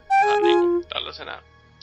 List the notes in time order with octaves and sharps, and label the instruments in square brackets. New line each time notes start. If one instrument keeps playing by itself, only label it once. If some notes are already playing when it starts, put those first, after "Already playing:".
[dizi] G5
[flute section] G#4 [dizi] G#5
[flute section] F4 [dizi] G#5